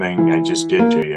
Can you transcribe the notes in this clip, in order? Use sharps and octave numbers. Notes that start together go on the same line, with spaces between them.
E3
A#3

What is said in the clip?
thing I just did to you.